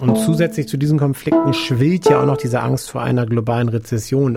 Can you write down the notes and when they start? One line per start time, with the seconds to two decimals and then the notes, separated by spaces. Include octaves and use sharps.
0.08 A3
1.32 E4
2.06 A4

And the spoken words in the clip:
Und zusätzlich zu diesen Konflikten schwillt ja auch noch diese Angst vor einer globalen Rezession